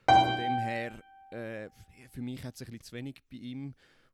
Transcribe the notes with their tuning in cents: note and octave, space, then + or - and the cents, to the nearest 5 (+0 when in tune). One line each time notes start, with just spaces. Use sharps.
G5 -10